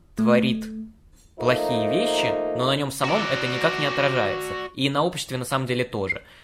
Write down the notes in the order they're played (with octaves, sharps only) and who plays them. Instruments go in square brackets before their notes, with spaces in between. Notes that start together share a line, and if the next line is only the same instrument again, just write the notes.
[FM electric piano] A3
[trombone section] F3 A3 A#3 D#4
[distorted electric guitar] F#4 D5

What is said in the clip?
творит плохие вещи, но на нем самом это никак не отражается. И на обществе на самом деле тоже.